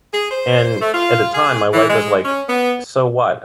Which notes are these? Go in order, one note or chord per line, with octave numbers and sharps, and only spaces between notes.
G#4
C5
A3
F4
G#4
E3
G#3
C#4
B3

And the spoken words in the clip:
and at the time, my wife was like, "So what?